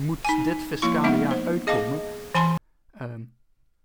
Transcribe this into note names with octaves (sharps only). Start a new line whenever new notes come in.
D#4 G#5
F3 A#3 E4 C#6
G#3 B3 D#4 E5 F#5
C5
G#4 D#5 F5 A5 D6
E3 G#5 A5 B5 C6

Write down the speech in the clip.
moet dit fiscale jaar uitkomen. Uh,